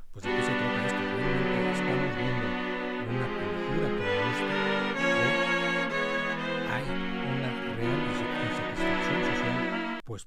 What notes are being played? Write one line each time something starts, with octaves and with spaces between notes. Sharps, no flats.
G3 B3 D4 F#4
G4
D3 F#3 B3 D4
F#4
F#3 B3 D4
F3 G#3 C4 G4
G#4
D3 G3 B3 D4 B4
A#4
F3 A#3 C#4 C#5
E3 G#3 B3 C#5
C5
F#3 A#3 C#4 F#4
D#3 F#3 B3 D4 F4
D#4
F#3 B3 D4 E4
E4
A#3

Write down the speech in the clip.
pues de qué se trata esto. ¿Realmente estamos viendo una conjura comunista o hay una real insatisfacción social pues